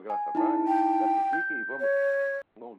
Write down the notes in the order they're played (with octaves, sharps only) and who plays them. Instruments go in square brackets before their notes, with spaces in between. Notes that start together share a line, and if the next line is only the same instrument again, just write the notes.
[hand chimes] G#5
D#4 E4 A5
[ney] G5
[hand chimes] G6
[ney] C#5